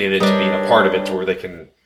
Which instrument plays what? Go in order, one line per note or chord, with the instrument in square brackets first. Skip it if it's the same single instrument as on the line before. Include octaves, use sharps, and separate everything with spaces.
[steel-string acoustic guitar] G3 A#4 B4 [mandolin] D4 D#4 [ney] C#5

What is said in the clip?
in it to being a part of it to where they can